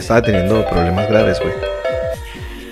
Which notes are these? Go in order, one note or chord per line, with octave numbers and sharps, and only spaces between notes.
D5
C5 E5
B4 D5
G5
D5 F#5
C5 E5
C5
B4 D5
G4 B4
B4 D5
C5 E5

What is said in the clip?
estaba teniendo problemas graves, güey.